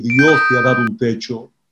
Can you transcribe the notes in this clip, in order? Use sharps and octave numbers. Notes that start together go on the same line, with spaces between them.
D7
G6
D#6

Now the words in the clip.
Dios te ha dado un techo.